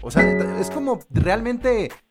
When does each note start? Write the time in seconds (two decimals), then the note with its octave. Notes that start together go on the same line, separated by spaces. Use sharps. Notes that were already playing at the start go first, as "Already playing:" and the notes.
0.17 F#2 G#4 B6